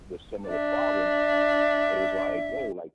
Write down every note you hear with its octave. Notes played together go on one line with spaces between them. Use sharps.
D4 E5